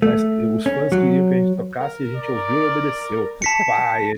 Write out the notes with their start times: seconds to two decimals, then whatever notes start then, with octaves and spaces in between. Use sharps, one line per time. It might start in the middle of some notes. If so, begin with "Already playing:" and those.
0.02 A3
0.66 C#4
0.92 F#3
1.80 A#4
2.16 D5
3.42 A5 B6 C#7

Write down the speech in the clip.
nós, os fãs queriam que a gente tocasse e a gente ouviu e obedeceu. E e,